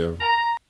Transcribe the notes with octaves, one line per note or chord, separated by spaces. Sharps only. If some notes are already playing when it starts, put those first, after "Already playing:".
A#5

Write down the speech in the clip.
Euh,